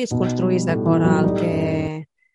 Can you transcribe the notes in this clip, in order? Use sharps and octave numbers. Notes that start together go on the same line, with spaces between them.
B2 D#4
G3
A2
E3
A2
F#3
G3 D#4
F#2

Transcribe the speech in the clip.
i es construís d'acord al que